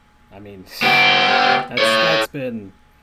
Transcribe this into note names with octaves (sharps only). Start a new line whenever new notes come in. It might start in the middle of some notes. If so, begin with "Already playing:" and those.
B3 G4
A4 C#5